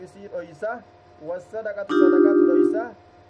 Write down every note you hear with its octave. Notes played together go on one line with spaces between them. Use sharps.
D4 D#4 F4 G4